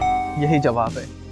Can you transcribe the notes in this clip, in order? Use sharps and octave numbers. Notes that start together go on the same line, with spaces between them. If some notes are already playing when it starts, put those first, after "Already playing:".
F#5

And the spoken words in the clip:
यही जवाब है